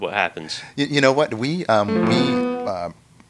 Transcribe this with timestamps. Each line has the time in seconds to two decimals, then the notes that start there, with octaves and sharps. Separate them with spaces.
1.88 A3
1.96 F3
2.03 A2
2.10 F3
2.17 B3